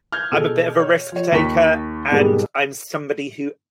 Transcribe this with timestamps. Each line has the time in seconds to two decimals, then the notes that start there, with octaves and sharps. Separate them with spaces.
0.12 F6 G6 G#6
0.32 B2 G#4 A4
0.80 C#5
1.12 F3 C#5
1.32 D#2 A#5 C#6 B6
2.11 G#2 B2 G3 G#3 A#3 B3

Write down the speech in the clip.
I'm a bit of a risk taker, and I'm somebody who